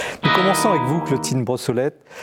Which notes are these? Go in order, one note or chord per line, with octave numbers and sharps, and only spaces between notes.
D#2 A#3 E4 B4 D#5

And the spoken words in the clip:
Nous commençons avec vous, Clotilde Brossolette.